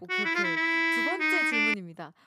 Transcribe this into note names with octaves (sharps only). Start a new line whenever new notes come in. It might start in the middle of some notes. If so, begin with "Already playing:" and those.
F#4
E4
F4
E4
E4
D#4
D4